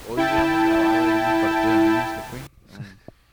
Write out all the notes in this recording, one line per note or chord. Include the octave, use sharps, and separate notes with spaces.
E4 G5 A5